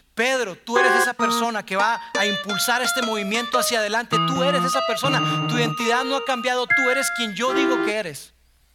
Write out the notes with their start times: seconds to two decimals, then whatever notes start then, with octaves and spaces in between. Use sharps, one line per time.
0.76 F#4 G4 C5 G#6
1.19 A#3 D#6
1.80 A#5
2.15 D5
2.49 F5
2.84 F5
3.02 E5
3.34 D5
3.53 D#5
4.13 E3 D#6
4.36 F3
4.75 E5
5.04 D3 D#3 F7
5.80 A#4
6.70 F5 G#6 C7
7.48 E4 F4 G4